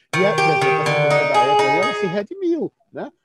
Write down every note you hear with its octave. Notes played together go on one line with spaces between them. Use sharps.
D#3
G4
D#3
D3
D#4
G#4
D#4
G#4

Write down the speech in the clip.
E, é, por exemplo, essa coisa da Apple aí, ela se redimiu, né?